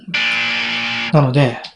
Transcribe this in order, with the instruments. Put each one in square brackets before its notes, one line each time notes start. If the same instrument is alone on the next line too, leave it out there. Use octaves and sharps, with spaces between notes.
[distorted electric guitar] A#2 D4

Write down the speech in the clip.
なので、